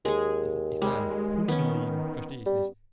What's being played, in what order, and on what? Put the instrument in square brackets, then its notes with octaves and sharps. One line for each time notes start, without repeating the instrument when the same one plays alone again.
[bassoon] D#2 [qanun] G#3 G#4
[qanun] G3 [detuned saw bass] G#3
[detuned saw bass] D#3 [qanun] B3 C#4
[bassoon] G3